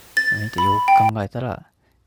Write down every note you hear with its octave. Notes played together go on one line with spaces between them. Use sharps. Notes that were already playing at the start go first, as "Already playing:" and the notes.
A6
B5
G5